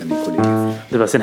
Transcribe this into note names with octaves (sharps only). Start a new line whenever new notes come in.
D#4
A2